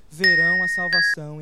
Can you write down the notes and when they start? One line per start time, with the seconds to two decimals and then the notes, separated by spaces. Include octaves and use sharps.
0.24 A#6
0.93 G#6